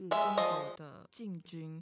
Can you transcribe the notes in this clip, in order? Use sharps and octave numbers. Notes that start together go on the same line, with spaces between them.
G#3 E5
F3 D#5